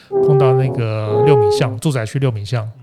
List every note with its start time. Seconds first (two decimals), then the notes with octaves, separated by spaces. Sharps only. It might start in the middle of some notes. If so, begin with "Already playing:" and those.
0.12 C3 E3 G#3 B3 G4
0.60 E2 C#3 F#3
1.07 C3 F3 A#3 G#4
1.55 C3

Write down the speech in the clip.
碰到那个六米巷住宅区六米巷，